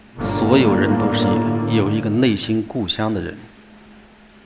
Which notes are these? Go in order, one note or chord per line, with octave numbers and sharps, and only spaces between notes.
G1 A2 D3 A#3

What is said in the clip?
所有人都是有一个内心故乡的人。